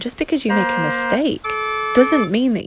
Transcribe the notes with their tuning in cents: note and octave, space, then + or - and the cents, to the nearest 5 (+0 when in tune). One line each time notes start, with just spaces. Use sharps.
A#3 +30 C5 +0 A#5 +30
A4 -30 D6 -15